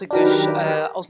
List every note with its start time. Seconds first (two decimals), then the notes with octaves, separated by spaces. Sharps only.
0.11 D#3 F#3 D4 G4 A#4 B4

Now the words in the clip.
ik dus uh, als